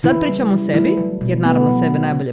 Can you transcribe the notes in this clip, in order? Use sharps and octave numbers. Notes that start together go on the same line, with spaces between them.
C#3 E3 E4
G3
G3
E3 A3 E4
F#3
B2
A3 B3
F#3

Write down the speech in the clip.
sad pričamo o sebi, jer naravno sebe najbolje